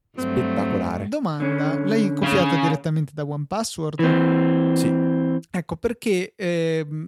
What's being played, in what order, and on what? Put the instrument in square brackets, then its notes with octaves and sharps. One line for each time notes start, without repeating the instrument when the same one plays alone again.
[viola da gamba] G2 F#3 A3 [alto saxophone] C4
[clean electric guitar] D3 C#4
[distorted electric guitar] C#3
[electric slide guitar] E3 C4